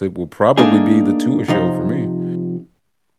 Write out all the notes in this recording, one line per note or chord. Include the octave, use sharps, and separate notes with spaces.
A3 A#3 D4 D#4 G#4
C3 F3 D#4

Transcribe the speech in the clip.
It will probably be the Tua show for me.